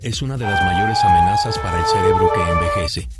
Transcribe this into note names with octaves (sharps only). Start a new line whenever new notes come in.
G5
G#5
A4
D5